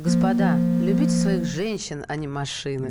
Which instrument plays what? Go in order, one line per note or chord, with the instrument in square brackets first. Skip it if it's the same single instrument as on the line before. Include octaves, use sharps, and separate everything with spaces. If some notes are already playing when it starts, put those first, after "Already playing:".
[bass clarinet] F3 [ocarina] A#3
[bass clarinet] F3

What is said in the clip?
Господа, любите своих женщин, а не машины.